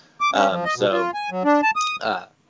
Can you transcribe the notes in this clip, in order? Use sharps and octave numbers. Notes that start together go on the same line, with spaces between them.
D6
C#4
F3
D#5
B2
F4
G#5
F#3
D4
A5
D#6